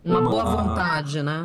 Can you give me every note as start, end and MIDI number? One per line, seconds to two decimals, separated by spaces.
0.09 0.27 69
0.28 0.38 45
0.42 0.76 40
0.85 0.98 82